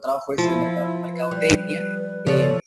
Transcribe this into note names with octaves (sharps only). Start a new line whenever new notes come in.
F3 E4
B4
G3
B4
C#3 F3 A4 C#5 D5